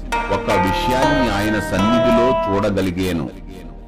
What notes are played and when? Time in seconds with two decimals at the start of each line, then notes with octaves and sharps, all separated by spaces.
0.12 A#3
0.50 F3
1.02 D#4
1.79 E4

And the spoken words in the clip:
ఒక విషయాన్ని ఆయన సన్నిధిలో చూడగలిగాను.